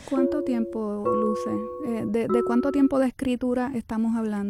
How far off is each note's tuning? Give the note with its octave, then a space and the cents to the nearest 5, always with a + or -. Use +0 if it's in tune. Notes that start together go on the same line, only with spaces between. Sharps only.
F4 -20 C#5 +0
F4 +30 B4 +10 C#6 +0
F#4 +0 E6 -5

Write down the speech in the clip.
¿Cuánto tiempo, Luce? Eh, de, ¿De cuánto tiempo de escritura estamos hablando?